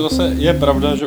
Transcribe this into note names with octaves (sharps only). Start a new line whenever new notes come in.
D2 C4
D2
D3
D2
G3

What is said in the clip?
zase je pravda, že